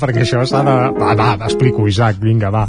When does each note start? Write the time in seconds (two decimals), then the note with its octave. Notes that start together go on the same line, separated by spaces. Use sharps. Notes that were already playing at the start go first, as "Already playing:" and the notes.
0.13 F4 E5
0.51 G#3 C4 D#4 E4 G#4 G5
0.95 G3 A#3 D#4 F#4 G#4
1.47 G#3 F4 G#4